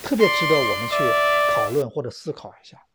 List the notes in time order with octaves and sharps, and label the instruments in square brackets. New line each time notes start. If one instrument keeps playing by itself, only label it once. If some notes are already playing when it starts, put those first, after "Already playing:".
[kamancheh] D5 C6
[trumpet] D5 [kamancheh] E5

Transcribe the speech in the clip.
特别值得我们去。讨论或者思考一下，